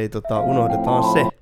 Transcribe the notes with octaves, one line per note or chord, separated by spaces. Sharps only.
E5
A2 F3 C4 F5
F5
G5
A5
C6
B5